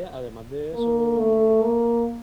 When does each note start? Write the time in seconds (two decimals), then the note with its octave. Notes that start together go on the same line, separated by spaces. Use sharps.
0.74 A#3
1.18 A3
1.62 A#3